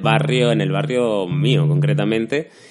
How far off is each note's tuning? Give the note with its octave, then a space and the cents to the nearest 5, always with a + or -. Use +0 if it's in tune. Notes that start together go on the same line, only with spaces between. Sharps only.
D3 +35
D3 +5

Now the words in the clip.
barrio, en el barrio mío concretamente.